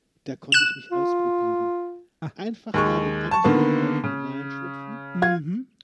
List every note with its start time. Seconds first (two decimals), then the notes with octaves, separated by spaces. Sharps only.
0.52 F#6 E7
0.92 F4
2.74 D#2 G#3 C#6
3.31 A5 C#6
3.44 D3 D#3 A#3 B3
4.04 C#3
5.22 F4 G#6